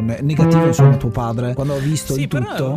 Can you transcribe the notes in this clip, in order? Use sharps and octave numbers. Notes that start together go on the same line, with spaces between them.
E3
C#3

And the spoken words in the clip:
negativo insomma tuo padre quando ha visto sì, il però tutto.